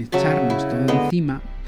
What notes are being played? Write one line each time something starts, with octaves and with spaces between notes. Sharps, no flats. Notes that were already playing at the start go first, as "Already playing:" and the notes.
C#3 F#3 E5 A5
E4
D3 G#3 B3 D#5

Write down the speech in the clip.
echarnos todo encima,